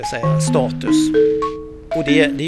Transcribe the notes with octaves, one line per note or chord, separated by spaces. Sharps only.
G#5
D#3
B3
D#4
A4
C#6
E5
C#4